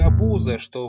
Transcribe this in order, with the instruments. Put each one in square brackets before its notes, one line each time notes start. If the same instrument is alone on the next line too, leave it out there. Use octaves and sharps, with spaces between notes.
[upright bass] E2 A2